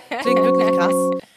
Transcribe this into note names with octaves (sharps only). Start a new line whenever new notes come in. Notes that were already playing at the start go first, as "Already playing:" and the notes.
F#3 C#4 F#4 C5 C#6